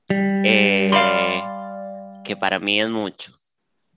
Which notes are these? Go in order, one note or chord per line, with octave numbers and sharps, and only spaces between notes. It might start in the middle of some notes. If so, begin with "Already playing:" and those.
G3
G3 D5 F5 C6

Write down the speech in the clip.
eh, que para mí es mucho,